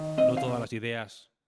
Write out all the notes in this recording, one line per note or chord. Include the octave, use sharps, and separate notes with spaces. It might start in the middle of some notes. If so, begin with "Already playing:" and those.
Already playing: D#3
C4 D#5
F5
C3